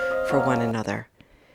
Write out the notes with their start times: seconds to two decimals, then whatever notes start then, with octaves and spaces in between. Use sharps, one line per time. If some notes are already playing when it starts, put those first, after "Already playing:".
Already playing: C4 C#5 F5
0.11 D#5
0.29 F#3 A#3 C#4 C#5